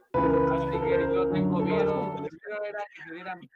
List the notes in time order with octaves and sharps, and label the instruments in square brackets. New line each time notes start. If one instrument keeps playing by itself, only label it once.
[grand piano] C#2 C#3 E3 [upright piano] B4
[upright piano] A#4
B4
A4
A#4
C5
A#4
[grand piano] F#2 D3 F#3
[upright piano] A4
A#4
A4